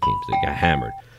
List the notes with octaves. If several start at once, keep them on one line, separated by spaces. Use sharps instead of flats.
B5
G5
G5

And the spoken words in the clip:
teams that got hammered.